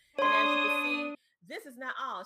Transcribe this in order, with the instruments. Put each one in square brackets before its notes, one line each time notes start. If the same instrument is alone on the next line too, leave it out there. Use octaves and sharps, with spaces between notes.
[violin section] D4 D#6 [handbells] C#5 C6